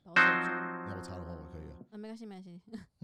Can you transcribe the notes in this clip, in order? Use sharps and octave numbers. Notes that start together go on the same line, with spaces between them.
F3 F#3 C4 D#4 F#4 C5